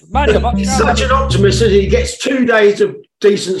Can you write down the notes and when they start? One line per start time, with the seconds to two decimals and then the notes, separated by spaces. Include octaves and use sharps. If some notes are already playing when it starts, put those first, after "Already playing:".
0.14 C#2
0.34 C#2
0.53 G3
0.72 C#2
0.92 C#2
1.11 C#2
1.30 B2
1.49 C#2
1.69 C#2
1.87 C#2